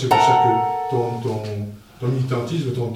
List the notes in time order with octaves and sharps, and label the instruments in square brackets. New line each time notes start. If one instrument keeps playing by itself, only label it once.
[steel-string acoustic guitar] A4 A#4 F#5 A#5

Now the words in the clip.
C'est pour ça que ton, militantisme,